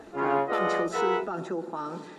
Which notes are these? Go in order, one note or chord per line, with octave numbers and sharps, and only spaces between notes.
C#3 F4
F4 G#4 B4 D5 D#5 F#5
F4 G#4 A#4 B4 E5 F#5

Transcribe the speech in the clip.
呃，棒球痴棒球狂，